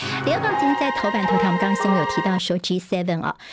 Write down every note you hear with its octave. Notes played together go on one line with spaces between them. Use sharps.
G#2 C3 F#4
D#3 C#4 G#4 B4 G5
F#4 C5 G#5 A#5
A#4 G#5
G#4 G5 D6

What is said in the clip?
联合报今天在头版头条，我们刚刚新闻有提到说 G7 啊，